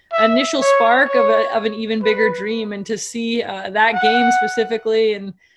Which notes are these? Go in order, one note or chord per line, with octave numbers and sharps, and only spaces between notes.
E5
C#5
C#5
B4
F#5